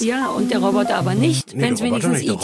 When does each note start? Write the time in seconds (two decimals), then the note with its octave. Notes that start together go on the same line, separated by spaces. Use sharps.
0.22 C6
0.39 B3
0.53 B3
0.72 B3
0.85 F5
1.01 C3
1.17 C3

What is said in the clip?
Ja, und der Roboter aber nicht, Nee, wenn es der Roboter wenigstens nicht.